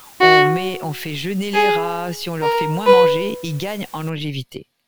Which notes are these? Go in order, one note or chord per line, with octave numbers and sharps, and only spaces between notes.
F#4
G#4
A#4
B4